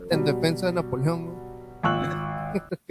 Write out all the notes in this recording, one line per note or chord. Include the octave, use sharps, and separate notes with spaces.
B2 F#3 G3
G#1 F4 C#6 E6 F#6 F#7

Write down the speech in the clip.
en- en defensa de Napoleón, güey. Eh,